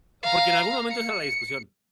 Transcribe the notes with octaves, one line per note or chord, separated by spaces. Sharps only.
F5 A#5
C#7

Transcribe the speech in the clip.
porque en algún momento esa era la discusión.